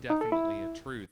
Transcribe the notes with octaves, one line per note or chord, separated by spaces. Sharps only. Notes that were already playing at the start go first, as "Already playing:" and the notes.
D#4
A4
E4